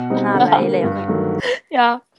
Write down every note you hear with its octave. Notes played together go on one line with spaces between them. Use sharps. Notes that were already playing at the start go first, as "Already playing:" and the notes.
Already playing: B2 F#5
G3 C4 D#4
D3 F#5
G3 A#3
G2
D#3 F#3 A3